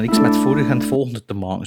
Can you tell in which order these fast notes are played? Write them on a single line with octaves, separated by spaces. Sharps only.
E4 A3 D4 A4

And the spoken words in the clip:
niks met vorige en het volgende te maken.